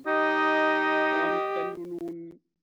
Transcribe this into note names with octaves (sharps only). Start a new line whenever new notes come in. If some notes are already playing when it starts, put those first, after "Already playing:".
D#4 G4 D#5